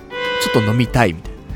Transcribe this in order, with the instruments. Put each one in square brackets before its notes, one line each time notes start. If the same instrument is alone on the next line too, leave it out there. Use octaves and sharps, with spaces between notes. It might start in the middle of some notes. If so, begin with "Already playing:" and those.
[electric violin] B4 C5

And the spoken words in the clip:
ちょっと飲みたい、みたい